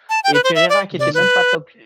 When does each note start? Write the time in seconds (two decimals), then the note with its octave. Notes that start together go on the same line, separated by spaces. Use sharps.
0.09 A5
0.24 G5
0.34 B4
0.44 C5
0.55 E5
0.70 D5
0.99 D5
1.14 B4